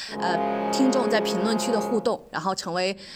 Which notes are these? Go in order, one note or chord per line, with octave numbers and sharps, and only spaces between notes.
F#2 C#3 F3 G#3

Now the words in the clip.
呃。听众在评论区的互动，然后成为